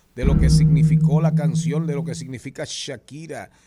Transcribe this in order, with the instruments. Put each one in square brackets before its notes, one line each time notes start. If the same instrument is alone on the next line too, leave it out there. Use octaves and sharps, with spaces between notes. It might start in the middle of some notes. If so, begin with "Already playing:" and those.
[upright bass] D#3 E3